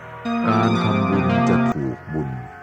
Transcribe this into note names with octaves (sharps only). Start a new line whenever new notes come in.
A#3 D#6
F3
D6
C3 D#6
F3 D6
C3
C3
A#3
C3